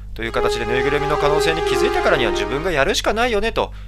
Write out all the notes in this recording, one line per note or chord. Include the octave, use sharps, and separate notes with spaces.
G#4
G4
G4
F4
D#4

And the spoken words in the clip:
という形でぬいぐるみの可能性に気づいたからには自分がやるしかないよねと、